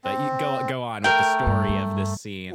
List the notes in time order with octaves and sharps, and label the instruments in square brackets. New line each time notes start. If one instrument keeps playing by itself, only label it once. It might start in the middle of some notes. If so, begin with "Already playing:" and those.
[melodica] C4
[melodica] A3 [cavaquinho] A#4 G5
[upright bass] G2
G2